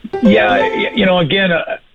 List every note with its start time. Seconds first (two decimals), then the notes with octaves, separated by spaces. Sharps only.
0.13 G4
0.25 C5
0.37 F4
0.48 C4
0.60 A4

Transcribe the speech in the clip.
yeah, you know, again, uh,